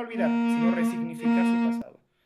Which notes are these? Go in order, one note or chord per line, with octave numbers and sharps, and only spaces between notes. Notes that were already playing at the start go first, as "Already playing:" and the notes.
A#3
A#3